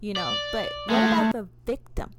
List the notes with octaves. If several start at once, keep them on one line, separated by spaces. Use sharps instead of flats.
D5
G#3 A3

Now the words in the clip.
you know. But what about the victim?